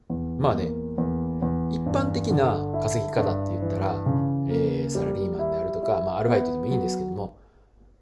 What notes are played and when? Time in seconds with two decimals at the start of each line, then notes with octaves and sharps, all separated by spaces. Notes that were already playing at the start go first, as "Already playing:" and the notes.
0.10 E2
0.54 A#3
0.98 E2
1.42 E2
1.86 G2
2.31 D3
2.73 E4
3.18 G2
3.62 E3
4.06 C#3
4.50 A#3
4.95 G3
5.39 E4
5.83 E4
6.28 B3
6.71 F#3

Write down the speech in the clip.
まあね、一般的な稼ぎ方って言ったら、えー、サラリーマンであるとか、まあアルバイトでもいいんですけども、